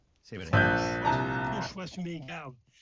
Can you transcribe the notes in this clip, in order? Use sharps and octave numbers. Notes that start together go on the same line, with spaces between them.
A#1 E6 F#6 G6
C2 A5 A#5